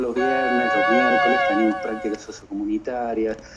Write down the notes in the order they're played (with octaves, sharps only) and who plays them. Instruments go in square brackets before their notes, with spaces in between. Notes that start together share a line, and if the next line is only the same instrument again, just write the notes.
[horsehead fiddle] C#5 F#5